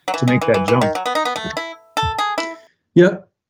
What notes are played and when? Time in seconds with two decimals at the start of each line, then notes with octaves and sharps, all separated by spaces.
0.08 F#3
0.14 E3
0.28 G#3
0.41 E3
0.54 E3
0.68 E3
0.81 D#3
0.95 F#3
1.06 B3
1.15 D#4
1.25 B3
1.36 A3
1.57 E4
1.97 A4
2.18 G#4
2.38 E4